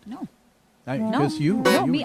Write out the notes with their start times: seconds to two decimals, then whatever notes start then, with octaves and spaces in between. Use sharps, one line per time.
0.95 A3
1.17 D#4
1.48 C4
1.65 F#3 F#4 B4